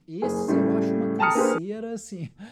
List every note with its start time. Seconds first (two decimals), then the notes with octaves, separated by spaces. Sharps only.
0.22 F#1 G#4
0.48 A2 C#3 G3 A3
1.19 G5 A5 A#5 D#6 F6 C#7
1.35 A#3 D4 G4 G#4 B4 C5